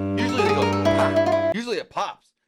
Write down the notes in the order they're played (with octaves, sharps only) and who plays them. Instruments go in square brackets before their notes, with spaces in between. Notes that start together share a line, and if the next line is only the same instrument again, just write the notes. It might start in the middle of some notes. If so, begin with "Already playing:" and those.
Already playing: [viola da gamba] G2
[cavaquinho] A#4
A4
[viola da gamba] G2 [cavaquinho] G#4
[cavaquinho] A4
G#4
A#4
A4
E4
E4
E4
F4
E4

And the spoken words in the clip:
Usually it goes pop. Usually it pops.